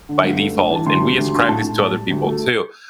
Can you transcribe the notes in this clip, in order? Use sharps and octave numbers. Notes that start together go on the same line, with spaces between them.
D3
G2
A3
G2
E3 A5
D2 C6
G3
D2
D3
A2 A5
A2
G3
G3
D2
A3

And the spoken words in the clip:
by default, and we ascribe this to other people too